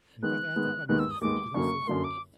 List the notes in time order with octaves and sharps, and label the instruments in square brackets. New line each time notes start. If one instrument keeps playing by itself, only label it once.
[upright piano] D#3 G#3 B3 [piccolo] F#6
[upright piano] D#3 G#3 B3
[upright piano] D#2 D#3 G#3 B3 [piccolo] F#6
[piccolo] E6
D#6
[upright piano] D#2 D#3 G#3 B3 [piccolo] D6
[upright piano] F#2 D3 F#3 A#3 [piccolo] C#6
[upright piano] F#2 D3 F#3 A#3 [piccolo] C6
[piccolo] D6